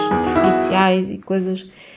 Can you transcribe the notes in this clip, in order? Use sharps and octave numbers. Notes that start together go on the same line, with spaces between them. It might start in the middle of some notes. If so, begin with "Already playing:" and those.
Already playing: D#3 G#4
E2
F#4
E4
E2 F#4